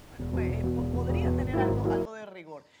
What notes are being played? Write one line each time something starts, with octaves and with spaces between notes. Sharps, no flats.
E1
E2 B2
E1
E2 B2
E1
E2 B2
E1
E2 B2
G#1
G#2 F#3 A#3 E4
G#1
F#3 A#3 E4